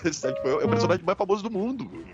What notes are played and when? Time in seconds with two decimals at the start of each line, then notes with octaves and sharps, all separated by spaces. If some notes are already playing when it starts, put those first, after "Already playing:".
0.23 C#5 D#5
0.65 A2 G#3 A#3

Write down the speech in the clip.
tipo, é o personagem mais famoso do mundo.